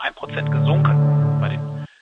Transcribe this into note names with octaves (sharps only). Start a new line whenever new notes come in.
A2 D3